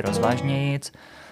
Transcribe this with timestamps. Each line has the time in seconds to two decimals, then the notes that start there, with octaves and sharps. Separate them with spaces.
0.06 G2 E3 G#3
0.15 A#3
0.23 B3
0.31 C#4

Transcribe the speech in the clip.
rozvážnějíc.